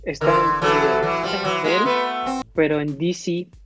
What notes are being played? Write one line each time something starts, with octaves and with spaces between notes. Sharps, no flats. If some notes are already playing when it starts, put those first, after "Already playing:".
D3 E3 A#4
E3 F#3 A4
E3 F#3
F3 G3
E3 F#3
G#3 A#3
A3 B3 B4
C4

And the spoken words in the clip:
Está de. ¿Cómo se llama? De él, pero en DC,